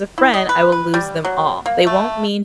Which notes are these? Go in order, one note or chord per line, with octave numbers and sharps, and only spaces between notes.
E4
D#5
B4
B4
G3
F#3
A#3
A3